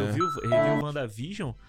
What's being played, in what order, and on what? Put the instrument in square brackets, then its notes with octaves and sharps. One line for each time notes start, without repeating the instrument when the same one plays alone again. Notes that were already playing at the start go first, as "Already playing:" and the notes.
[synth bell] E6
[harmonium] D3 A3 E4 [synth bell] E5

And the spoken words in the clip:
eu vi, o- revi o WandaVision,